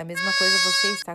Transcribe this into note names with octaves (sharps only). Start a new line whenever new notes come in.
C#5